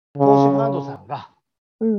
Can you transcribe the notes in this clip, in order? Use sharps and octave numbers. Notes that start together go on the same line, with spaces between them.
C#3